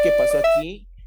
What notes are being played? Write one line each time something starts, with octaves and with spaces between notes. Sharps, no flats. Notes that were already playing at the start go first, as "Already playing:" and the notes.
Already playing: D5
D5
E5